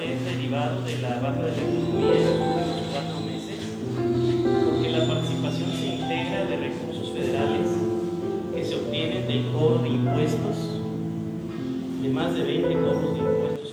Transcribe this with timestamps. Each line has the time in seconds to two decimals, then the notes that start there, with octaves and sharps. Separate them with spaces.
0.04 B2 C4
0.25 B2
0.47 B2
0.68 B2
0.88 B2
1.09 B2
1.20 C4
1.30 E3 D4
1.51 A2
1.62 F4
1.72 E3
1.82 F4
1.92 A2 G4
2.02 A4
2.09 B4
2.14 E3
2.24 C5
2.35 A2
2.40 G5
2.56 E3 F5
2.78 A2
2.98 E3
3.19 A2
3.40 E3
3.61 A2
3.81 B2 G4
3.97 F4
4.03 B2
4.14 E4
4.24 B2 E4
4.45 B2 G4
4.54 F4
4.62 E4
4.66 B2 F4
4.87 B2
5.08 E3
5.29 C3
5.49 E3
5.70 C3 E5
5.87 F5
5.92 E3
6.02 G5
6.13 C3 A5
6.33 F3 B4
6.54 A2
6.76 F3
6.96 A2
7.18 F3
7.38 A2
7.59 F3
7.80 A2
8.01 F3
8.22 A2 G4
8.37 G4
8.44 F3
8.53 B4
8.64 A2
8.70 C5
8.85 B2 D5
9.06 B2
9.27 B2
9.48 B2
9.69 B2
9.89 B2
10.06 F5
10.10 E3 E5
10.32 A2
10.53 E3
10.74 A2
10.95 E3
11.16 A2
11.37 F3
11.58 C3
11.79 F3
12.00 C3
12.21 F3
12.41 C3
12.63 E3 B4
12.75 A4
12.83 A2 B4
13.05 E3
13.19 A4
13.26 A2 B4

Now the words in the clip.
es derivado de la baja de la economía en los últimos cuatro meses, porque la participación se integra de recursos federales que se obtienen del cobro de impuestos de más de 20 cobros de impuestos